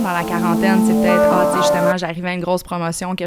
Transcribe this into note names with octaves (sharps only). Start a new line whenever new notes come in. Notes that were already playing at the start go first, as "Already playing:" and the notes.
Already playing: F3 C4 D#4
A2
A3
D3
D4
F3
C4 D#4
D3 D4 F4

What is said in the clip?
Dans la quarantaine, c'est peut-être, ah, tu sais, justement, j'arrive à une grosse promotion que